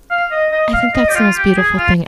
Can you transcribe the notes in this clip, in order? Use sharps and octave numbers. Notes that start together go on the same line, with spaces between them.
F5
D#5
D#5
F5
D#5
G4
F4
G4
G#4
F4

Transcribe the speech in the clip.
I think that's the most beautiful thing